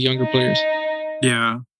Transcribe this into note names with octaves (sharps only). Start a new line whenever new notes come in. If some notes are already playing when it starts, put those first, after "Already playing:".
D#4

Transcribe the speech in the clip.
younger players. Yeah.